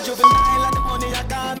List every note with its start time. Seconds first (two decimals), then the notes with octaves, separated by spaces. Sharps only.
0.24 C#6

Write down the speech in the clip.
juvenile and the money a gone.